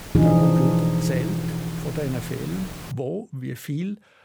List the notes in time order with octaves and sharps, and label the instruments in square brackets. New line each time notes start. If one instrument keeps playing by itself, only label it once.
[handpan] B2 E3 F3 D4 D#4 G#4